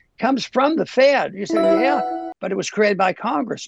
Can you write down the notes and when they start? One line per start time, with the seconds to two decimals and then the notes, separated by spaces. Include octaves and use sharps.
1.50 E4
1.57 E5
1.63 B4
1.70 E4
1.77 F#5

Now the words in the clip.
comes from the Fed. You say, yeah, but it was created by Congress.